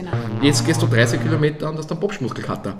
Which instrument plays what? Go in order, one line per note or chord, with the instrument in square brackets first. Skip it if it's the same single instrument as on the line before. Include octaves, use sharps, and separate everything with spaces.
[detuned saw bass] A#2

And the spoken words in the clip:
Genau. Jetzt gehst du 30 Kilometer und hast einen Popschmuskelkater.